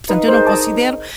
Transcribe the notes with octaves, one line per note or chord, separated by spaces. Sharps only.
D#4 B4 F5
G#4 A#4 C5
D#5 A5 D6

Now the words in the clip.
Portanto, eu não considero